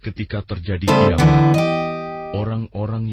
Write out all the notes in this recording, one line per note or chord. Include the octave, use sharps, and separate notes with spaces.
C#3 G3 A3 B3 A4 C5
D3 E3 B3
G4 D#5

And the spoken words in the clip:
ketika terjadi kiamat, orang-orang